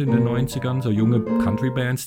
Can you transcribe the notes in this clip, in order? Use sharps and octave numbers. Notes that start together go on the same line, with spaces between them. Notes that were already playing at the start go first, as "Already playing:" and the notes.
G2 A#2 F3 A#3 B3 A#4
G2
F3 A3
A#3 G#4 C5